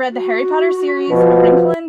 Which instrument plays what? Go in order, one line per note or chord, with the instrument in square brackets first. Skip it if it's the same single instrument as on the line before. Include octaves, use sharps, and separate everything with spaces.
[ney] F#4
[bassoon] B2 [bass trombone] F3